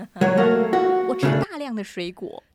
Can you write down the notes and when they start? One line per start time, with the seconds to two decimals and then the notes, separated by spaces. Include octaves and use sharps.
0.21 F#3 C#5
0.37 A3 A#3 F#4
0.73 F#4
1.23 C#3 A3 D4